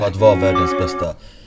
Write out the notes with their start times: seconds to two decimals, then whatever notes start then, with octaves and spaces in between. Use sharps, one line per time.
0.20 C#4 F#4
0.55 D6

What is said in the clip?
För att vara världens bästa